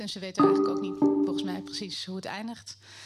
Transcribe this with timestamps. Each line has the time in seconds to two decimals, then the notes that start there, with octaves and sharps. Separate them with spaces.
0.39 D4 G4 D#6
1.02 D4 G4